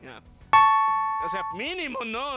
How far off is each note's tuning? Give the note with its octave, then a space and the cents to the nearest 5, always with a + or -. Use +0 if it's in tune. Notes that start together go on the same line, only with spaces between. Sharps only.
A5 +0 C#6 +5